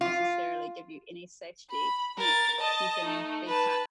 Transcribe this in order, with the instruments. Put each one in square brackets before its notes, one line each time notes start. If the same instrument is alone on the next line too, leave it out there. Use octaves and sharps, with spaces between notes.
[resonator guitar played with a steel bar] F4
[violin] B5
A#4 A6
D#5 A5
A3 D#4
B4 A5